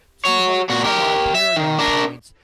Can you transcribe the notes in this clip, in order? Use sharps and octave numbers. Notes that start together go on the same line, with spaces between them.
F#4 C#5
A#2 F#4
G4 A#4
E5
D#3
D4 A#4